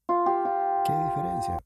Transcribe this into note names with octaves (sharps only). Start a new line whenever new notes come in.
F4
G4
F4